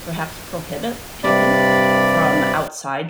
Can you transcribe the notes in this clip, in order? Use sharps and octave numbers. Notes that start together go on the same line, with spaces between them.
G2 C3 D5 B5